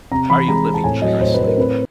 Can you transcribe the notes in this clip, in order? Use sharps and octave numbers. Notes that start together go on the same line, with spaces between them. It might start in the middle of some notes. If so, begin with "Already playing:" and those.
C3 A#5
E3 B5
G#3 A#5
C4
A5
A2 G#5
F#3 D#5
A2 C5
A2 B4
A#4
C4 B4